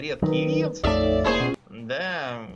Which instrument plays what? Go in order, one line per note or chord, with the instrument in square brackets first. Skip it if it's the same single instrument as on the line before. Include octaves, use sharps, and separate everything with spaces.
[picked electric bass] D#3 F#3 [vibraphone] D#4 A#4 B4
[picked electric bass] A#1 F2 A3 [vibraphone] D#4 A4 C#5 [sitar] D5 E5
[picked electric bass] F1 A#3 [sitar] E4 G#4 C5
[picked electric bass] B2 [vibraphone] C#4 F4